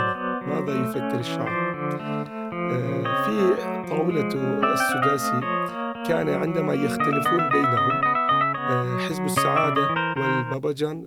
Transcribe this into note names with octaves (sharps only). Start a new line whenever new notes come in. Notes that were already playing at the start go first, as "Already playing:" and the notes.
Already playing: F#3 C5 D5
B3
F#3
A3
C#4
E3
F3 C5 D5
D3
A3
A3
F3
C#3
C4 C#5 D#5
A3
F#3
F3
G#3
C#4
C4 D5 E5
G5
C4 F#5
D#5 F5
A3
F3 C#5 D#5
A#3
A#3
F#3
F#3
A#3
D3 D#5
E5
B3 D#5
E5
B3 D#5
E5
C#3 D#5
E5
B3 D#5
E5
C#3 D#5
E5
B3 C#5 D#5
F#3
F#3
C#3 C#5 D#5
D5 E5
C#3
C#5 D#5
E3
A#4 C5
D#3 A#4 C5